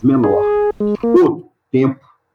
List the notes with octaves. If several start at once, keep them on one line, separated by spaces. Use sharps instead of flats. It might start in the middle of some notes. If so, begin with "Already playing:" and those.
G#4
G#3
A#3